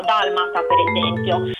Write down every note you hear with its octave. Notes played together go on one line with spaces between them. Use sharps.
F5
G#4
F6
B4
G2
A3
A#2
A4
F#4